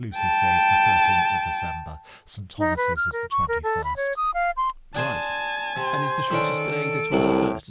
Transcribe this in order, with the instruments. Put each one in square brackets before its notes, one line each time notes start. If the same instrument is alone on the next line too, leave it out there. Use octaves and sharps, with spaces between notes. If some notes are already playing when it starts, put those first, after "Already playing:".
[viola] G5 A5
[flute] D#4
B4
F6
A#4
C#6
A#4
A4
B5
C#5
D#6
F5
C6
[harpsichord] D4 G#4 C5 [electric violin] G#5 A5
[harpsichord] C3 [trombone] C5
[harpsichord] D#3 C#4 D4 [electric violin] A4 D7
[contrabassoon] C2 [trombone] A2 [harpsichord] F#3